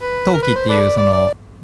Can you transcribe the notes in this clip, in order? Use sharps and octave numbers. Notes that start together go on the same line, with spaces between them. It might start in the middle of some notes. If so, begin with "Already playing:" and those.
Already playing: B4
A#4
B4
C5
A4 B4 D5
D5
D5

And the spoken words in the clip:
陶器っていうその